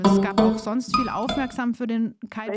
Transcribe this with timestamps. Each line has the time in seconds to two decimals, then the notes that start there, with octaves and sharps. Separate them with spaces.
0.05 G3
0.38 A3
0.94 D#6
1.29 F5